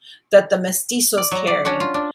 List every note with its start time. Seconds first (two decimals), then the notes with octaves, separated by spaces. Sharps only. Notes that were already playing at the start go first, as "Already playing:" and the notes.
1.18 D5
1.31 F#3 A#5
1.47 D5
1.65 C#4 D4 F#4
1.80 F4
1.94 D4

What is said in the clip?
that the mestizos carry